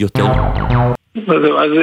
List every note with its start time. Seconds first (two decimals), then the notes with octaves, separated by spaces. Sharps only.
0.15 C3
0.34 G1
0.55 G#1
0.70 B2